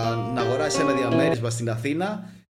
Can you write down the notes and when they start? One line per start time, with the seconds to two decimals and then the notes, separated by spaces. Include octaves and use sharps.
0.03 A#3
0.40 G4
0.74 C#4
1.11 E3